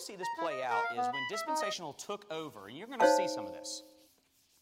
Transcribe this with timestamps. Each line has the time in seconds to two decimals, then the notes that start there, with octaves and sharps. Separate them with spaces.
0.22 A#5
0.38 E4
0.50 D#5
0.70 A#4
0.84 F5
0.97 B3
1.13 B5
1.33 E5
1.47 D#4
1.60 D#5
3.00 D#4 C5 C#5 E5 F5 A5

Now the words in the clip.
see this play out is when dispensational took over, and you're going to see some of this.